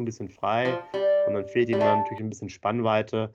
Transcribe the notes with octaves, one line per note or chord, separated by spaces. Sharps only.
F3
G3
G3
A3